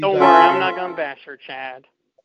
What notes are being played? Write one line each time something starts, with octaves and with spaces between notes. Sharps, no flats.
C#4 F4 A4 E5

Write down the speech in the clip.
Don't worry, I'm not gonna bash her, Chad.